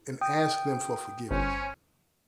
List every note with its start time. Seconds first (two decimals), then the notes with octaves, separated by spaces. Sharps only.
0.21 G5 D#6
1.31 G1 C#4 C5